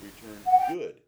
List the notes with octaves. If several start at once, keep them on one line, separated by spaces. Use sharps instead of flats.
F#5
G5